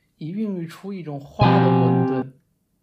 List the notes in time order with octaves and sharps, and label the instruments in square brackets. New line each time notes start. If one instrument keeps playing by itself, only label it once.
[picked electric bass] B2 F3 [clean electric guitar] C4 G4 G#5